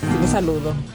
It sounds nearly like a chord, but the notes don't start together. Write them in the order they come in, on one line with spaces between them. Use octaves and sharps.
D#3 B2 A#3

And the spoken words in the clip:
Sí, un saludo.